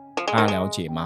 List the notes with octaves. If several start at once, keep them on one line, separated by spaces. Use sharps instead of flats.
F3
G#3
D#3
G#3